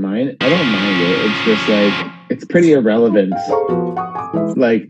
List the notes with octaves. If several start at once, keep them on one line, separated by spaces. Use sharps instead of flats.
F3 C#4
F5 G5
G#4 A4 C5 F5 A#5 C#6
F3 B3 F#4
F#5 C#6 D#6
G#5 D6
E3 G#3 G#4 E5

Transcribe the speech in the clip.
mind. I don't mind it. It's just like it's pretty irrelevant, like